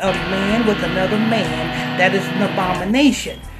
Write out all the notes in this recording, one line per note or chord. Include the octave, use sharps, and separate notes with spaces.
D#3 B3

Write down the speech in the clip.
A man with another man that is an abomination.